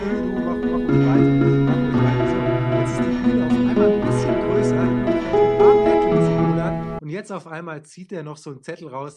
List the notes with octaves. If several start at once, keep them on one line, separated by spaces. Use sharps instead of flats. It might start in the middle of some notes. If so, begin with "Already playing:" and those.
Already playing: G#3
B3
B3
B3
C#3
C#3
C#3
B3
B2
E4
E4
E4
B3
B3
B3
G#3
B2
E4
B3
B3
E4
G#4
G#4
E4
E3
E3